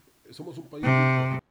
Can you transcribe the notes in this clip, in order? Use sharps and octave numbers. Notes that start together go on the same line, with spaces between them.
C3